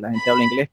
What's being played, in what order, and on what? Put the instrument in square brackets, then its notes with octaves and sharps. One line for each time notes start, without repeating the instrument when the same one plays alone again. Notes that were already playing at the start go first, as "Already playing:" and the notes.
[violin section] B5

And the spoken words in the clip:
la gente habla inglés,